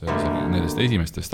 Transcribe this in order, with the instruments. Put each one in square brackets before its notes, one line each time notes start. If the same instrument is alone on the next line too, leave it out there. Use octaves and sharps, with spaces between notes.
[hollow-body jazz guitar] B2 D3 G3 A3 A#3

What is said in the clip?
äh, selle, nendest esimestest